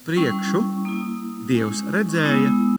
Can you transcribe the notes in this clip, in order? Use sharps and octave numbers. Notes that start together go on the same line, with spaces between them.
G3 C#4 E4 C#6
A#3 E4 D#6
G#3 C#4 E4
C#6
D#6
G#3 B3 E4 E6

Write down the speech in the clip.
priekšu Dievs redzēja,